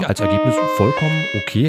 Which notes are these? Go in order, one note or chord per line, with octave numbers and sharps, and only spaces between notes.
D#4
C5
C#5